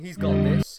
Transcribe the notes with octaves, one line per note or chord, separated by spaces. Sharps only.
F2 D3 G3 D#5